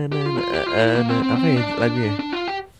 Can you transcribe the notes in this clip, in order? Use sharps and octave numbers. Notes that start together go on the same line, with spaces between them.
G4
F4
F4
G4
F4
E4
A#3
C4
C4
C4
D4
D4
F4
G4